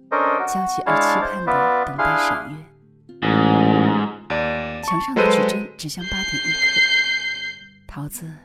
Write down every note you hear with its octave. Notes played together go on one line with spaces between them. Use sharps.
C#4 D4 A4 A#4 C5 D#5
F#4
G#3 D4 E4 C#5 F5 A5
C5
B3 F4 B4 D5 E5
D4 E4 G#4 F5 C6
A1 G#2
D#2 D5
A5 C#6
F#3 G#3 A4 B4 C5 D#7
G6 C7